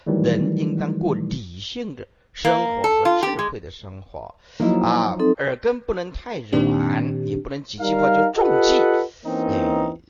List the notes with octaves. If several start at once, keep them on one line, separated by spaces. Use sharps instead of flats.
D#3 E3 F#3 G3 A3
A#3
A4
F4
G4
G#3
F3 F#3 A#3 D#4 E4
C4 D#4 A4
A#2 D#3 C4 D4 G4
G3 D#4 A#4 F5
F4 G4 A4 B4 D#5 F#5
E3 A#3 C4 C#4 D#4